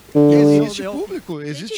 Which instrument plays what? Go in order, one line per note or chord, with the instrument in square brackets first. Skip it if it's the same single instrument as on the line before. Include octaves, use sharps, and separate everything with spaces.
[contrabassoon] D3